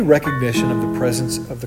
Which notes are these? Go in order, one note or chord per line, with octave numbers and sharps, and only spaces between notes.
C#6 F#6 A6 A#6
E3 G#3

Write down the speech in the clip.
recognition of the presence of the